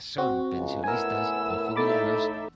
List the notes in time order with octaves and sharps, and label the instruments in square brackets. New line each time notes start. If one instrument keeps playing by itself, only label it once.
[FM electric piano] C4 F#4
[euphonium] C#2
[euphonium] A2 [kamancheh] B3 E6 [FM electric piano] A#4 G#5
[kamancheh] D#4 E5 [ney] A4 [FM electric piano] B5 D6 A6